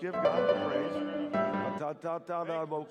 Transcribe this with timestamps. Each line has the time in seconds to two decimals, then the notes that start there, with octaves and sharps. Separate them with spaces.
0.13 B1 E5
0.25 D5
0.34 B3 B4
0.49 D5
0.54 G2
0.73 D4
0.94 D4
1.13 D4
1.33 G3 E5
1.53 G3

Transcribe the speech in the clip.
give God the praise.